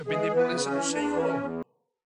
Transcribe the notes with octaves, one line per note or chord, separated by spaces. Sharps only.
E3 G#3 G#4
E3
B3 B4
C#3
C#4
E3
E2 D4
E3
C#4
E2